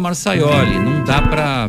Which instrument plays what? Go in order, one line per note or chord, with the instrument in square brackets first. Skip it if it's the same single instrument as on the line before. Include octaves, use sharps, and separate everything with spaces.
[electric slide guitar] C3
[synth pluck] G2 B2 F#3 [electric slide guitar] E4 C5
[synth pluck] D#3 [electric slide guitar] B3 A4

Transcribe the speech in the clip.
Marçaioli. Não dá para